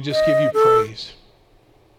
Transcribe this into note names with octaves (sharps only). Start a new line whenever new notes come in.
D#5
A4